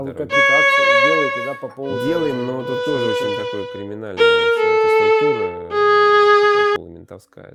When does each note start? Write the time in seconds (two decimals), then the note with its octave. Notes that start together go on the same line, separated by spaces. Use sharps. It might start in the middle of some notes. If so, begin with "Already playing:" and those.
0.31 C#5
1.86 B4
2.63 B4
4.17 A#4
4.56 A4
5.72 G#4